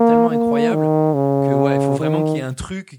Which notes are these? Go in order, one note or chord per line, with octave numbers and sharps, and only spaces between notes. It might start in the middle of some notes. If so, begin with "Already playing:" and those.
Already playing: A#3
A#3
D#3
C#3
D#3